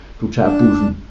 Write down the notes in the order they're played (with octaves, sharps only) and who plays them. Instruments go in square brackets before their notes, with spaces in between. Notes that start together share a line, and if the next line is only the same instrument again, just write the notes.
[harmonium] D4